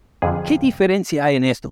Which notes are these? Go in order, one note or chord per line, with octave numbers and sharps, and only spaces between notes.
F2 D3 F3 G#4